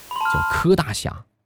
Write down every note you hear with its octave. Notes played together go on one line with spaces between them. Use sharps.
A5 B5 C6 F6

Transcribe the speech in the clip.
叫柯大侠